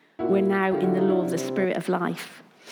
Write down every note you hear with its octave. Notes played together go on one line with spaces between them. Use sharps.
A#2 E4 F#4
D3 F4 G4
E4 F#4
D#4 F4
D4 E4
C3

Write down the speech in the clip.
We're now in the law of the Spirit of life.